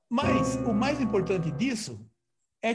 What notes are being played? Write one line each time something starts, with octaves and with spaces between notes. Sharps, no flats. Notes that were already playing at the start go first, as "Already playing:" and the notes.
C#2 B2 C4 C#5 C#6 D#7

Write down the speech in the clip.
mas o mais importante disso é